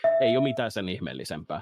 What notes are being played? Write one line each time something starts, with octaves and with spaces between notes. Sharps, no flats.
E5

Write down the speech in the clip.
ei ole mitään sen ihmeellisempää.